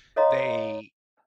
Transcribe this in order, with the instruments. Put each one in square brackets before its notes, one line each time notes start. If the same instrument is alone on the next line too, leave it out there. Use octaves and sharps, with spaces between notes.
[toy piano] A4 C#5 D#5 F5 A#5 C6